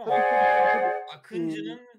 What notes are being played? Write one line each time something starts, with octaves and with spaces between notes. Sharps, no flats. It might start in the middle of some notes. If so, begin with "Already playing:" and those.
G#4 C5 D5 F#5